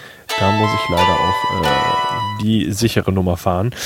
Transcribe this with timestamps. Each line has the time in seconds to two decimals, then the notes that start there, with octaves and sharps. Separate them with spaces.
0.29 E4 A4 E5 A5
0.64 C6
0.97 G4 B4 D5 A5 B5
1.63 D4 F#4 B4 E5 B5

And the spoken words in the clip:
Da muss ich leider auch äh, die sichere Nummer fahren.